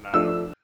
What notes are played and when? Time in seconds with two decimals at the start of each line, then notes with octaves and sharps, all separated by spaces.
0.14 F3 A3 D4 E6